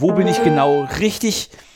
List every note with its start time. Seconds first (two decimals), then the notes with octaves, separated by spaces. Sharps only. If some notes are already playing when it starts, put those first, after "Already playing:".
0.09 G#3
0.23 A3 G5
0.37 A#3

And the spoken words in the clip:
Wo bin ich genau richtig?